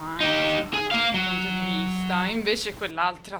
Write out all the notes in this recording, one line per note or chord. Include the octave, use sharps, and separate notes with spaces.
D#4 G4
G#4
A#3 F5
F#3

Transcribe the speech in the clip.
anche da, da un altro punto di vista. Invece quell'altra